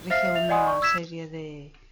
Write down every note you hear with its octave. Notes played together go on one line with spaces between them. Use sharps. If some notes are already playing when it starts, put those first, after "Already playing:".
C5 E5 F5 F6 C7
E5 F7
D5 D#5 F#5 G#5 C6 D#6
D5 C#6
E6 G#6 B6 E7